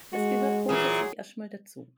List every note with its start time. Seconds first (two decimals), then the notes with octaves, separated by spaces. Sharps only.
0.13 G#3 F#4
0.69 A#2 E3 F#3 G#4